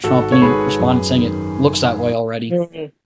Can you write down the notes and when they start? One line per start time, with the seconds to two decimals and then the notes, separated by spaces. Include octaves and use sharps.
0.04 G#1 F#4 A4
0.32 C#5
0.41 G#2 G#4 B4
0.79 F#2
1.17 D#3